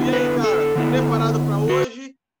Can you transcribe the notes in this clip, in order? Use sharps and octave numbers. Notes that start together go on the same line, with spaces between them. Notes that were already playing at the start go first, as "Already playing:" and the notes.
Already playing: D3 B3 E4
B4
A4
D3 B3 E4
D3 F#4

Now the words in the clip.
E aí, cara, preparado para hoje?